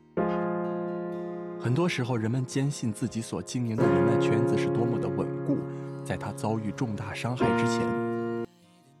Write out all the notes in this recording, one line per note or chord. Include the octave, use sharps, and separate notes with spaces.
F3 G#3 F4 G#4
C#3 F3 C#4 F4
A#2 A#3 F4 A#4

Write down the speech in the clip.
很多时候，人们坚信自己所经营的人脉圈子是多么的稳固。在他遭遇重大伤害之前，